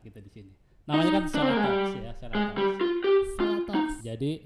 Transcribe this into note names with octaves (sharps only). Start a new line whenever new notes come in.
D#4
D4
C4
A#3
G#3
G3
G#3
G3
F4
G4
F4
D#4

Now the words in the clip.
kita di sini. Namanya kan Sela Talks ya, Sela Talks. Selatox. Jadi